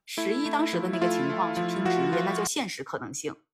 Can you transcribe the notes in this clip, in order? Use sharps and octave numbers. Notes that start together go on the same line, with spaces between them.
A3 E4
A3
F3
E4
A3 F4
A3
F3
F3 F#4
F3 F4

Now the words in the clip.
十一当时的那个情况去拼职业，那叫现实可能性。